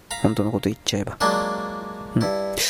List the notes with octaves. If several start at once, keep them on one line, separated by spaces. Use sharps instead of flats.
F5 A#5 B5
F#3 G#3 A#3 D4 F4
G2 E4